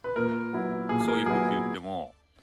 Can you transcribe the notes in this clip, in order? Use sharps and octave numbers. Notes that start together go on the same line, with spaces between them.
B4
A#2 A#4
F#3 B3 E4
A#2 G#4
G#4
A#4
F#3 B3 E4 G#4